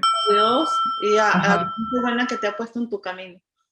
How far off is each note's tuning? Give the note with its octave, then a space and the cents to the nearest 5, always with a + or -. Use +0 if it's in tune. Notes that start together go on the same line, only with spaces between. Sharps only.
E6 +25